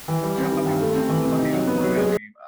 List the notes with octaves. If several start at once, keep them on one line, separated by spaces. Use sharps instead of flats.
E3
G3
C4
D#3
G2
A3
C4
E3
C3
D#4
F#3
B3
F#3
G#3